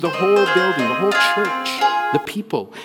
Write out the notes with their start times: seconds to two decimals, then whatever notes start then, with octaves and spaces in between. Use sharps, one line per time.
0.05 C5
0.13 C4 D#5
0.36 C5
0.46 F4 G#4
0.57 C5
0.79 C4 D#5
1.11 F4 G#4 F5
1.45 C4
1.78 F4 G#4